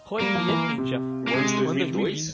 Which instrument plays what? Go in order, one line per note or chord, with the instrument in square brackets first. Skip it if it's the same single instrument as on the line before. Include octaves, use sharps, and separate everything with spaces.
[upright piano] G3 [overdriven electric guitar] A#3
[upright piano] F3
E3
C3
[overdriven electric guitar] A#3
[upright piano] C3 [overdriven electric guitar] G#3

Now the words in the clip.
Horimiya, que a gente já O ano de O ano de 2002?